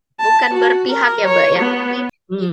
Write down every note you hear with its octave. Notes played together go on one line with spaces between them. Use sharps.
A5
F#4
A#4
C#5
B3